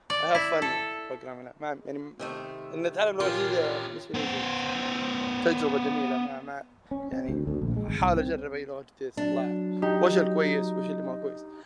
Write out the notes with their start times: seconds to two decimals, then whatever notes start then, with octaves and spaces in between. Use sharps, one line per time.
0.10 D5
0.35 E4
0.62 A4
2.19 C3 D#3 A3
3.20 C#4 F4 G4 A#4
4.14 B3 C5
6.91 C#4
7.12 C4
7.29 D2
7.47 D2
7.62 A#1
7.76 G#3
7.88 G#1
8.00 C2
8.17 C4
9.17 F#3 D4
9.82 D#4 G4